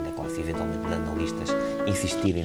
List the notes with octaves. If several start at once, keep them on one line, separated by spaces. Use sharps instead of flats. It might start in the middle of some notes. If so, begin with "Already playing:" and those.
Already playing: E4
E3
A3
A3
E3
C#4
C#4
E4